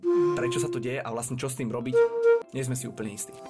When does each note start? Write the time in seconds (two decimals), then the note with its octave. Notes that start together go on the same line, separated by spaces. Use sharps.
0.04 F4
1.93 A#4
2.24 A#4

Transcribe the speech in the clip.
Prečo sa to deje a vlastne čo s tým robiť, nie sme si úplne istí.